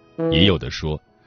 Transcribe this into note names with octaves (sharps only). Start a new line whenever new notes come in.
E3